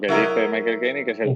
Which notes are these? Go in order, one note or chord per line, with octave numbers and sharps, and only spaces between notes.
F#3 E4 A#4 D#5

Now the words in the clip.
que dice Michael Caine, que es el Sí,